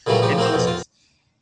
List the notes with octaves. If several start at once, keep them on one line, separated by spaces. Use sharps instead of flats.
A#2 C#3 E3 F#3 G3 A3
A1 C#3 F3 G4
A#3 C4 F#4 C5
F2 B2
F4